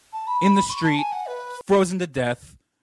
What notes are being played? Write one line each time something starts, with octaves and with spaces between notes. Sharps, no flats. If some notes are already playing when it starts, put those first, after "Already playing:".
A5
B5
B5
B5
C#6
A5
G#5
F#5
B4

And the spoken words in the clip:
in the street, frozen to death,